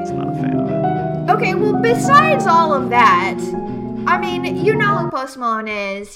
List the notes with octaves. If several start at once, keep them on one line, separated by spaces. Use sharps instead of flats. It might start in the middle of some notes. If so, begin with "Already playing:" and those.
Already playing: F3 G3 F5
C#3
D#3 F5
C3
G3 E5
D#3 E5
F#3 F#5
D#3
B3
G3
F3
C3
G#3 F#5
D#3 F5
A#3 F#5
F#3 G5
A3
F#3
F#3
B2
G#3 G#5
F3
A#3
F#3
G#3 G#5
B2
A3
F#3
F3 G#5
C3
F#3
D3
A#3 A#5
F3 E5